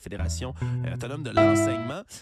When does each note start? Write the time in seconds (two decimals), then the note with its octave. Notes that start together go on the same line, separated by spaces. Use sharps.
0.19 E2
0.62 B2
1.37 G#2 E4